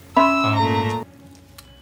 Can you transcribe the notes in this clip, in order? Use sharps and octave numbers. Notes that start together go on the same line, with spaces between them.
C#4 E5 B5 C6 E6
A#2 A3 A#5